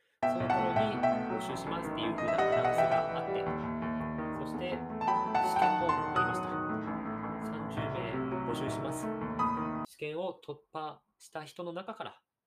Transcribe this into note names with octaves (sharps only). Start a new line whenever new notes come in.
B2 E5 G5
C2
F#5 A5
A3
C2 E5 G5
B2
E5 G5
A3
F#3
A1
A1
D#3
A1
A1 D#5
E5
G3 D#5 F#5
B1 E5
D#5 F#5
E3 E5 G5
E3 E5 G5
E3
G3
D#2
D#2
D#2
D#2
D#3
D#2
E2
E2
A3
A5
F#3 G5 B5
A3
F#5 A5
F#3
G5
D#3 F#5 A5
E1
A5 C6
D#3
F#3 D#6 F#6
F#3
D#3
A2
A1
A2
A1
A2
A1
C2
F#3
C3
F#3
D#3
C2
D#3
A3
D#2
D#2 B5 D#6
D#3